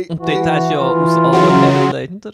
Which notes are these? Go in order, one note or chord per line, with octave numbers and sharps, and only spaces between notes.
E3 F#4
E3 F4
C#3 F#3